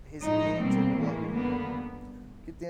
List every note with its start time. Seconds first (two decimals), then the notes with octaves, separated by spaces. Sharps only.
0.23 A2 F3 G#3 D#4
0.59 B2 G3 A#3 C4
0.95 A2 E3 G#3 A#3
1.32 F2 D3 G3 A#3 B3